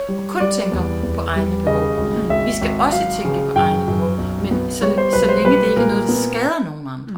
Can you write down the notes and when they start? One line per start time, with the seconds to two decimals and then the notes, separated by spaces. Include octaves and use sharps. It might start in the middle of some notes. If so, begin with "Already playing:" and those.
Already playing: C#5
0.09 G3
0.40 G3 D5
0.72 E2
1.03 E2
1.36 G3
1.66 C#3 D#5
1.98 G#1
2.30 G#1 E5
2.61 G#1
2.92 F#3 F5
3.24 C#3
3.56 F#2 G5
3.88 F#2
4.18 B1
4.51 B3
4.81 G3 C#5
4.98 C5
5.13 B1 B4
5.29 C5
5.45 G3 B4
5.76 A#2 A#4
6.09 B3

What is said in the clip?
og kun tænker på egne behov. Mm. Vi skal også tænke på egne behov, men så, så længe det ikke er noget, der skader nogen andre.